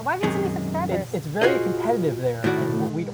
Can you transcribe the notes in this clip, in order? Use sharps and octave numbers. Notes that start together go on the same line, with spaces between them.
F#2 C3 D#3 G#3
F4 F#4 G#4 C5 D#5
A2 D#3 F#4 D5